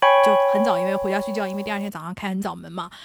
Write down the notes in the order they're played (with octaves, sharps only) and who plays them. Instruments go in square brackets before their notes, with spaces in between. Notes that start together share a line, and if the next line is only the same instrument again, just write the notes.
[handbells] C#5 G5 G#5 B5 C#6